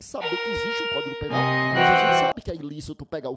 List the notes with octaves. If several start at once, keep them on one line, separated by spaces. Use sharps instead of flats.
A#4
C3 D#5 G#5
E3 F#4 C5 G5 F#6